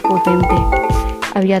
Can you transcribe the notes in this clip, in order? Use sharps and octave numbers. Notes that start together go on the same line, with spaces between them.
E4 A4 A5
A5
E4 B4 B5
G5
E4 A4 A5
G4 C5 G5
A4 A5
A4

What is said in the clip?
potente. Había